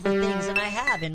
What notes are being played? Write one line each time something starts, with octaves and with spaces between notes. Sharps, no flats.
G3
E7
B6